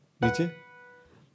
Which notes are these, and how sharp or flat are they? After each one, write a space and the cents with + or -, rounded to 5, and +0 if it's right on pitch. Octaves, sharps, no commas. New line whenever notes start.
B4 -10 F#5 -5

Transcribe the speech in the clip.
नीचे